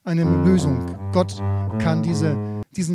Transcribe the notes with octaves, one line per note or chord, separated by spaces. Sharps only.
F2
F2
G2
G2
A2
G#2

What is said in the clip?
eine Lösung. Gott kann diese, diesen